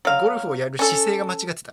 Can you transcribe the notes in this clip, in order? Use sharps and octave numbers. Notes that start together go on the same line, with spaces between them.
F#3 F5
C#4 A4